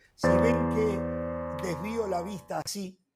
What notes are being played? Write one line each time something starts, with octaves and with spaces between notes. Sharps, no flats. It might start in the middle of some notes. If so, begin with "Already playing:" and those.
E2 C5 D5 A6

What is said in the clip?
Si ven que desvío la vista así,